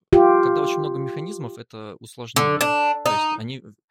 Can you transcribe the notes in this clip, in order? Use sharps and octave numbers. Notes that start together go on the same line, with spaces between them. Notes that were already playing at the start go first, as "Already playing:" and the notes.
F4 G4
D3
D4
D#4